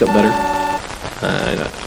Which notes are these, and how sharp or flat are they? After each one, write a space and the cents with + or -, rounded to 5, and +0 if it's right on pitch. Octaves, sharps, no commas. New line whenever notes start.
F#3 +20 D4 -25 A5 +15